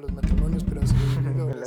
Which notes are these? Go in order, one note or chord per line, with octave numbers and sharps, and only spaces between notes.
F3
D#3
F3
D#3
F3
D#3
C3
A#2
C3